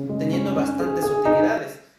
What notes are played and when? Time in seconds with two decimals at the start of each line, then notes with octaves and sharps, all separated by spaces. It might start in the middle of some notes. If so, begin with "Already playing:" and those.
Already playing: C#3
0.09 G#3
0.33 C#4
0.56 C#4
0.80 G#4
1.03 G#4
1.25 D#4